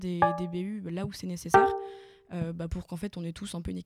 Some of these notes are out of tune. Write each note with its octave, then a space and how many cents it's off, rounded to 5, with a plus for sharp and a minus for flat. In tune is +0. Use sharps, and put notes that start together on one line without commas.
D5 +0 G#5 +0
G4 +0 A#4 -40 G5 -20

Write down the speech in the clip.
des, des BU là où c'est nécessaire, euh, bah, pour qu'en fait, on ait tous un peu